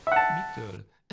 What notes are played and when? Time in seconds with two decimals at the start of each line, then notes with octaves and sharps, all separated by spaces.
0.07 E5
0.12 F#5
0.16 A5